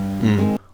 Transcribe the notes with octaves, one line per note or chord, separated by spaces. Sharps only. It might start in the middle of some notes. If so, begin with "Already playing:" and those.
Already playing: G2
D#3 G#3 C4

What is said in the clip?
Mhm.